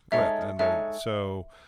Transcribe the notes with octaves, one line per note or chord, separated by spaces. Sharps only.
G#3 D#4 A4 C#5 E5
G#3 D#4 A4 C#5 E5